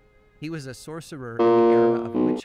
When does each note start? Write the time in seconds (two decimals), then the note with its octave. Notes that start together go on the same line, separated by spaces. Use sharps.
1.39 A#2
2.14 B1